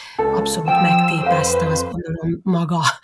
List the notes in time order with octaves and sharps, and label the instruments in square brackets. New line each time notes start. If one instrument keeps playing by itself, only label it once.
[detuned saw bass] C#2 [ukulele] A4
[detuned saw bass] F3 [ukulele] G5 [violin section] E6
[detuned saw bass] F2 [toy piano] A4 F5 [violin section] B4 C5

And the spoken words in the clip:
abszolút megtépázta, azt gondolom, maga,